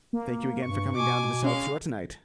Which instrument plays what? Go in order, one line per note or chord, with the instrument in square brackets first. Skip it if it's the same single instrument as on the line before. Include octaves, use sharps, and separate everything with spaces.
[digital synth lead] A#3
[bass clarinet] G2 [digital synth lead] C#6
[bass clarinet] B2 [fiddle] G#5 D6
[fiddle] G#3 F5 [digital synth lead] C#4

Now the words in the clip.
Thank you again for coming down to the South Shore tonight.